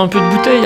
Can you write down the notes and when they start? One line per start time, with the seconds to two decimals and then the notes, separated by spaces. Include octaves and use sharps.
0.14 A#3 G4 A#5 D6
0.36 G5 C6